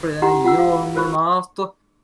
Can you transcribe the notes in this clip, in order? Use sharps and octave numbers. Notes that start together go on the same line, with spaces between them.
E4 G4 F#5 A#5 C6
F4 F#5 E6
F5
F4 A#4 C5 B5 C#6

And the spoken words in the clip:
fordi det gir jo mye mat og